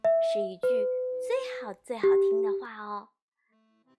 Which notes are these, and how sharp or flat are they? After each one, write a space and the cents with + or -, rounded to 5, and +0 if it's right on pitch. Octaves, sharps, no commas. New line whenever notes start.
E5 +0
B4 +40
G4 -5